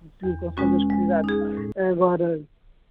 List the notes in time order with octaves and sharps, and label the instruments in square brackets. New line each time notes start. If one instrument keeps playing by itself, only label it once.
[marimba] E2
B2 G#3 C#4 F#4
G#3
D#4 G#4
A2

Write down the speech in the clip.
que o Conselho das Comunidades agora,